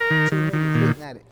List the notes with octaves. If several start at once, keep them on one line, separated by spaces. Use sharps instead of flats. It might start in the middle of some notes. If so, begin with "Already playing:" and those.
Already playing: A#4
D#3
D#3
D#3
A#2